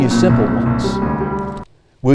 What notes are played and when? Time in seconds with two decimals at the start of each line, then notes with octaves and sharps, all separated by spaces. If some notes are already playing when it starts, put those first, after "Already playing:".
Already playing: A#2 F#3
0.11 A#2
0.29 C2
0.48 A#2
0.66 C2
0.84 G3
1.02 D2
1.21 G3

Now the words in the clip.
you simple ones, will